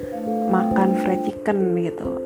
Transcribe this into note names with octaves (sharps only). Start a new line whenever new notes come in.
A3 E4 F5
A3 C4 F4 G5
G3 D4 F4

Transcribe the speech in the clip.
makan fried chicken gitu.